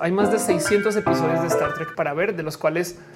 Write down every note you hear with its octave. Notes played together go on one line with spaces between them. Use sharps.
G#3 B3 D#4 C5 F5
D#4 E4 D5 D#5
F6 G6 G#6 B6 C#7 D7
C3 E4 C5 F#5 G#5 D6
A4 B4 C5 D5 E5
D6 F#6 A6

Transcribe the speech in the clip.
Hay más de 600 episodios de Star Trek para ver, de los cuales